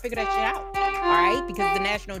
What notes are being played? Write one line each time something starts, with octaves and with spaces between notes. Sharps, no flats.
G4
G4
F4
G4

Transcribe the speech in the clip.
figure that shit out. All right, because the national